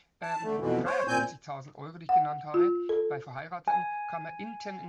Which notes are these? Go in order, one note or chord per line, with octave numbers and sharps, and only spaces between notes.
A5
D3 A3
F2 B2 D3 E3
C5 C#5
A#2 C4 G#5 G6
F#5
F4
A4
G#5